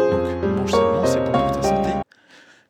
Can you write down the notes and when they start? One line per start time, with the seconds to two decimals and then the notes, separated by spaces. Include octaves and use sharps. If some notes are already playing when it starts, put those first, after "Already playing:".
Already playing: F3 C#4 G#4 C5
0.11 F2
0.43 G3
0.73 A#3 A#4 C#5
1.03 C3 C5 D#5
1.34 C#2 C#5 F5
1.64 G3 D#5 G5
1.85 G5